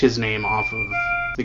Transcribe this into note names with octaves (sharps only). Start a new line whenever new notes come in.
D7
F5